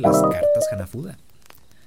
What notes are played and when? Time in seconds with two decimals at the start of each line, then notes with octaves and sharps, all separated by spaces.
0.04 C3 D#3 G3 A#3 E5
0.14 E5
0.24 D#5
0.43 D5
0.62 D#5